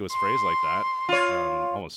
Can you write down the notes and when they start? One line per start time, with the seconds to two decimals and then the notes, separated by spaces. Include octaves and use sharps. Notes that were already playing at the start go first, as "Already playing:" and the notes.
0.12 C6
1.09 F4 C#5